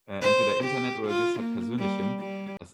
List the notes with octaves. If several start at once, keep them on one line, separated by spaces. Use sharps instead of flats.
C5
G4
F4
A#3
G3
G3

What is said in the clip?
Äh, entweder Internet oder gehst halt persönlich hin. Das